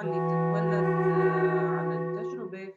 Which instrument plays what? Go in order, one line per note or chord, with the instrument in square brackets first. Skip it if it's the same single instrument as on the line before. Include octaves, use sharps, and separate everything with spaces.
[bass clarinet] E3 [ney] F#4